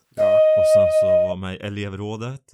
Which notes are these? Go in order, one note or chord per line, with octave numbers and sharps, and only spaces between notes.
D#5